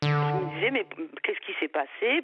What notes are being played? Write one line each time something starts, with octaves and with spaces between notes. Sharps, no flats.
D3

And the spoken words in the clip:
je me disais mais qu'est-ce qui s'est passé?